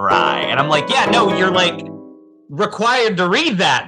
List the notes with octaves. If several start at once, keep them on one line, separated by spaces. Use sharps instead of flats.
F3 A3 C4 D#4 B4 C#5
C#5 D#5
C#5 D#5
C5 D5
B4 C#5
A#4 C5
G#2 E3 G3 C4 B4 C#5
C#5 D#5
E5 F#5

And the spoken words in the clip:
Rye. And I'm like, yeah, no, you're like required to read that.